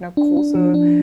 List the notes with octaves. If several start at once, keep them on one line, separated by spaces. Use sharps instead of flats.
D4
D4
F3
D4